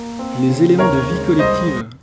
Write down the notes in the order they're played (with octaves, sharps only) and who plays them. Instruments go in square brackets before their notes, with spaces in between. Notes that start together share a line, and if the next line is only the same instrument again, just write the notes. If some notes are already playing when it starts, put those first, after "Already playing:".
Already playing: [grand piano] A#3
C4
C#3
[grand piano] D#2 [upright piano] A#4 C#5
[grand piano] G#3
[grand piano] C2 [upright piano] C5 D#5